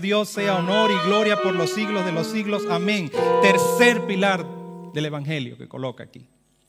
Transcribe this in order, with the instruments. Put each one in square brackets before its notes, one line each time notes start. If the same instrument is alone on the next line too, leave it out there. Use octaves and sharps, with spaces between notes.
[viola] E3
B4
D#5
F#4
D#4
A3
G#4
[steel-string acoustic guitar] F3 G4 A#4 B4